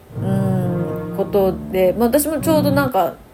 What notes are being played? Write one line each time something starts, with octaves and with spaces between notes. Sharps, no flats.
A1 C3 D#3
D#3 F3
D2
B1 F#2 A#2 C#3 F#3 C#4